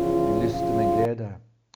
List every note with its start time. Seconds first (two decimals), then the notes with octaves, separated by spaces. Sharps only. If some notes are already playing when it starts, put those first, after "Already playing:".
Already playing: E2 C#3 F3 F4
0.49 F2 C#3 F#3 F4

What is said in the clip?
min lyst og min glede.